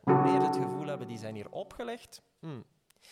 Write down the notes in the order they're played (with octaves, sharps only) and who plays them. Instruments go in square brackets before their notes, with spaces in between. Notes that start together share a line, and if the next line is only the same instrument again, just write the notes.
[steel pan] C#3 F#3 C#4 D#4 F#4 A4